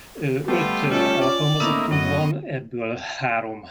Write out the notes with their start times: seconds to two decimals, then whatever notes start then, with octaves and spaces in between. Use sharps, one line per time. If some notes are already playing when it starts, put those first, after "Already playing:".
0.48 G3 A3 B3 F4
0.91 C#4 F4 A4
1.21 D5
1.60 A2 A#3 B3 C#4 D#4 E4
1.91 F#2 D#5